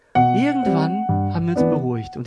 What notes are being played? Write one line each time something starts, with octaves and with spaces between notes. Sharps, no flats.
B2 F#5
G3 C4
G2
E3 B3 D4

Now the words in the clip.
Irgendwann haben wir uns beruhigt. Und